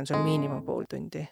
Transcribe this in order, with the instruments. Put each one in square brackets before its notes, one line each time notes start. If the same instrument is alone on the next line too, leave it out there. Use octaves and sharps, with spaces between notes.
[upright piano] A2 F3 A3 C4 D#4 [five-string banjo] G#3